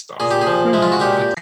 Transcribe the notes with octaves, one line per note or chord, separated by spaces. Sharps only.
A#2 G#4
G4
G#4
F3
G#3 E4
F4
F#4
A#2 G4